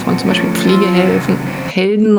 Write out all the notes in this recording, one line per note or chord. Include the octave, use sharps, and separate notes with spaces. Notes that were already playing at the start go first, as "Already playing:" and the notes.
Already playing: A#2 C4 F#4
F3 A3 C#4
F3 C4 F4
C3 D#3 F#3
C#3 F#3 C4